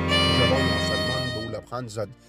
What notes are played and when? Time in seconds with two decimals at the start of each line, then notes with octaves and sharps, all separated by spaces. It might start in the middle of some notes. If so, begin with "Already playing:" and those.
Already playing: F2 D#3 G3
0.09 D5
0.55 D#5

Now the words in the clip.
جوان مسلمان به او لبخند زد